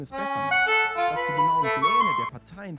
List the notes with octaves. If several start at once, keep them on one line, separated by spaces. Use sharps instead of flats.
C#4
F#5
A4
F4
B4
B5
A3
C#6
C6